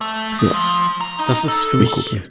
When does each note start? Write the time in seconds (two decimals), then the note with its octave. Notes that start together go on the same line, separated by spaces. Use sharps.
0.01 A3
0.39 G#3
0.54 F3
1.01 A#5
1.19 D#4
1.48 A4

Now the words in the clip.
Ja. Das ist für mich gucken.